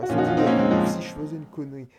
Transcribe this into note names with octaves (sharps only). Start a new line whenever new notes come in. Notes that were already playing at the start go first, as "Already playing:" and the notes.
F#4
A#2 F3 C#4 F4
D#4 F#4
C#4 F4
C4 D#4
A#3 C#4
G#3 C4
F3 G#3